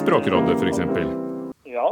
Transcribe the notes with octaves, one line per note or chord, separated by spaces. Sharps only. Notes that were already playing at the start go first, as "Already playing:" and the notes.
Already playing: D#3 G#3 C#4 F4
C#3 E3 G3 A#3
E3 G3 C4